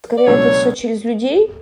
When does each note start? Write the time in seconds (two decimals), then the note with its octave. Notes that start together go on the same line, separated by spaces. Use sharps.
0.17 D5
0.26 C#2 B2 F#3 A3 D4 C#5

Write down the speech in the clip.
Скорее, это все через людей.